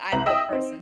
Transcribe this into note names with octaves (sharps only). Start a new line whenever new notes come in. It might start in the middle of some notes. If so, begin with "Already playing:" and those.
C2 B4 A#5 F#7
D#5 E5 G5 D#6 E6
C4 D#4